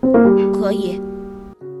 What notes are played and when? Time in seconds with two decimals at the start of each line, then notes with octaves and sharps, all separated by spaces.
0.03 C4
0.14 A#3
0.25 G3